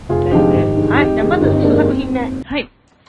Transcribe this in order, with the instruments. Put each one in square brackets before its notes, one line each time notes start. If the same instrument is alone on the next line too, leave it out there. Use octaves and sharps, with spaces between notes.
[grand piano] F1 F4 G#4
F2 D3 F3 G#3 D#4 G4
G#1
G2 D#3 G#3
F2 D#4 G4
C3 D#3 G#3
F4
G1 D#4 G4
C4 D#4
F2 D3 G#3 A#3 D4
A#3
C4